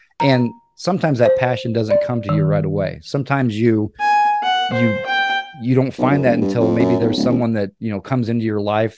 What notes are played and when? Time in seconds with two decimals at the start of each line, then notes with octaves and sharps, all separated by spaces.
0.20 A#5
1.26 C5
1.91 D5
2.29 D#3
4.00 G#5
4.43 F#5
4.73 C5
5.06 G5
5.98 B1
6.10 F#2
6.24 E1
6.41 G2
6.60 F2
6.79 F#2
7.00 B1
7.17 D1
7.29 A1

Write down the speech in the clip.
And sometimes that passion doesn't come to you right away. Sometimes you you you don't find that until maybe there's someone that, you know, comes into your life